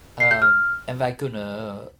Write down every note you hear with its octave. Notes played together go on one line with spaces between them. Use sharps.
C7
G6
F6